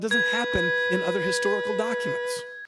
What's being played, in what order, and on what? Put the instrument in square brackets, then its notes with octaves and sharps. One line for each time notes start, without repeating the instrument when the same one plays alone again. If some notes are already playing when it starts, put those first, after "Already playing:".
[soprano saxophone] B4 [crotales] G#6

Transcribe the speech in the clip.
doesn't happen in other historical documents.